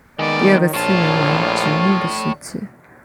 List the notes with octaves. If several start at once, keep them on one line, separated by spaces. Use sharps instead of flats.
D#3 G#3 B3 D5
A#1 A2 D4 F4 C#5 A5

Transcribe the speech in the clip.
第二个次元为植物的世界，